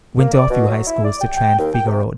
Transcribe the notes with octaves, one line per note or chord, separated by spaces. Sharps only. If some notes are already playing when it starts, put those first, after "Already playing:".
A#3
D5
B2
F#3
E4
D5
G5
G5
D#2
G5
C3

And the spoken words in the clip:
went to a few high schools to try and figure out